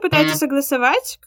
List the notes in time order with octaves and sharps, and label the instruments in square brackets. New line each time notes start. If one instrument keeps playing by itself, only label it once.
[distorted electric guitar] D#3